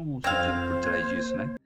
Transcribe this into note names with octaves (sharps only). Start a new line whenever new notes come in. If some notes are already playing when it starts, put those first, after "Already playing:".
F2 C4 C5 F5 G#6
A#3 G#6